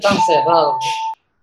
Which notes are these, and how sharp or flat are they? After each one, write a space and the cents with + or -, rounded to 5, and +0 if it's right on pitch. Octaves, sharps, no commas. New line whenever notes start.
A5 +20